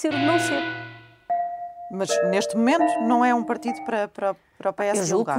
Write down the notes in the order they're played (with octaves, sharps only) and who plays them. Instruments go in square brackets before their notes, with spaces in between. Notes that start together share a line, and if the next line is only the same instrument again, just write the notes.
[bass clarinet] A#2 [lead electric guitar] E4 F#4 [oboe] B4 [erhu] F5
[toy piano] F5
A#4 D5 E5
D#4 E5 F5 B5
G5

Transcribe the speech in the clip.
ser o de não ser. Mas neste momento não é um partido para, para, para o PS Eu julgo que